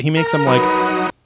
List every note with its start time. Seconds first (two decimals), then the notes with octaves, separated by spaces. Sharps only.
0.17 A#4
0.47 F#3 D#4 B4